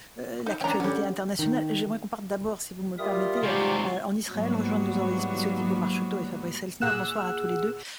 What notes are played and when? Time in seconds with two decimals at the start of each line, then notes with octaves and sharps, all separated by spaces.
0.46 D#4
0.61 C#4 D4 G5 A#5
0.80 D3 G3 C#4
1.39 D#3
2.98 G3 F4 A#4 E5 D#6
3.43 G#2 C3 G3 C#6
4.30 G#2 F#3 G3 A#3 B3 F#4
6.81 A#2 G#4 F#5 E6 F#6 E7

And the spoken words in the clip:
euh, l'actualité internationale. J'aimerais qu'on parte d'abord, si vous me le permettez, en Israël, rejoindre nos envoyés spéciaux Thibault Marcheteau et Fabrice Elsner. Bonsoir à tous les deux.